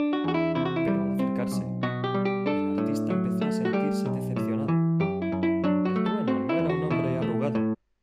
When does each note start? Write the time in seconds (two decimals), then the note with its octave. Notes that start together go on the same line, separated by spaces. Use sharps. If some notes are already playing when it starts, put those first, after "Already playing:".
Already playing: D4
0.13 F#4
0.24 E2 F#4
0.34 E4
0.55 C3 E4
0.65 F#4
0.76 E4
0.88 G3
1.19 C4
1.52 B1
1.83 B2 F#4
2.04 G4
2.14 G3
2.25 G4
2.46 D4 A4
2.78 A2
3.10 F#3
3.41 A3
3.65 F#4
3.73 G3 G4
4.05 B1
4.36 A2
4.68 E3
5.00 F#2 G4
5.22 E4
5.32 F#2
5.43 E4
5.64 F#3 D4
5.85 F#4
5.96 A3
6.06 A4
6.28 C4 F#4
6.49 E4
6.59 E2
6.69 F#4
6.90 B2 E4
7.22 A3
7.55 A2